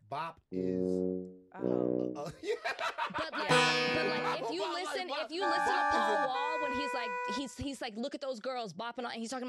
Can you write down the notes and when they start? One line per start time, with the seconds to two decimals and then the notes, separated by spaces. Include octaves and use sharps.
0.53 F#2
1.60 B1
3.49 D#3 B3
5.41 D4 D5 G5 G#5
6.34 B4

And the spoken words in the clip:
Bop is Oh, uh, yeah. Uh, uh, but like, Yeah. but like, Bop- if you Bop- listen, Bop- if you listen to Paul a- Wall when he's like, he's he's like, look at those girls bopping on, and he's talking